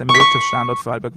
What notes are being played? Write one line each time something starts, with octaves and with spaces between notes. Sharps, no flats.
C#6
B6
C#6